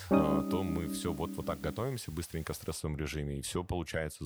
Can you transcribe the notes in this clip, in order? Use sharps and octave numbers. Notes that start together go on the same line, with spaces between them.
G3 C#4 D#4 D#6